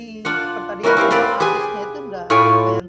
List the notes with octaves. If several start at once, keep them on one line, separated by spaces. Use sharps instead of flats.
D4 F4 F#5
A#3 C#4 E4 F#4 A#4 B4
E4 G4 C5 F5
C4 B4 C5 D5 F5 B5
G4 G#4 B4 G#5
A2 F4 C#5 F5 G5 G#5